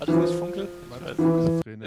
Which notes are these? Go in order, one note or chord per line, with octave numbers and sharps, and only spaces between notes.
E3
F3
E3